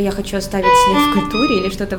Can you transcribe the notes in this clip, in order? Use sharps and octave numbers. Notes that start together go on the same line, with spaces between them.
B4
D4
D#6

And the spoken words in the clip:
я хочу оставить след в культуре или что-то